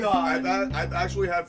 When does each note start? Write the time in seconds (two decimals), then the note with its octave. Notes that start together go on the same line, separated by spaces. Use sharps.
0.14 C4
0.70 C2